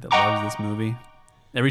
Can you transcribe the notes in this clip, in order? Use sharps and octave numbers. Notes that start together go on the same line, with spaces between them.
D#5 F#5 G5 A#5 C#6 D6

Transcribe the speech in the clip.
that loves this movie. Every